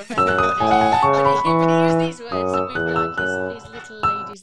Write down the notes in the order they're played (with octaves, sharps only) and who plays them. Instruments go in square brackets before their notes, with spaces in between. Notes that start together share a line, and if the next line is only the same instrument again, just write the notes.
[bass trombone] F#2 [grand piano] E6
[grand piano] F#6
D#6
[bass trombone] A2 [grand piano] G#5
[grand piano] F#5
G#5
A5
[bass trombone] C#3 [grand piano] C#6
[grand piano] B5
[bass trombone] E3 [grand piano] C#6
[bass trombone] F#2 [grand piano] D#6
[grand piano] E6
[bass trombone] E2 [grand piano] F#6
[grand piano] E6
[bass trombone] F#2 [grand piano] F#6
[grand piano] E6